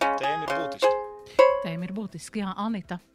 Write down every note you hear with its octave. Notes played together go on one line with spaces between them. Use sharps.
C#3 G#3 C#4
G#4
C#3 C6
G#4 C5
C5 C#5 B5